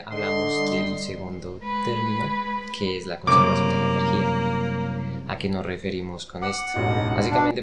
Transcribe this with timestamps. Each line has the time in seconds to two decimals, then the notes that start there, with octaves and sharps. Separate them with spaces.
0.12 D3 D#5 C6
0.54 G3
1.60 G#3 B4
3.27 C2 F#2 C#3 A#3 D6
6.42 F#5 D6
6.74 E1 A1 D#4
7.31 D4